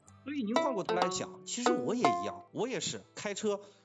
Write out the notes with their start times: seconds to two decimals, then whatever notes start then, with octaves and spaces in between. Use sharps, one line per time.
0.56 E4
0.89 A3
1.02 F#3
1.66 B3
2.05 F4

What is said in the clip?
所以您换过头来想，其实我也一样，我也是开车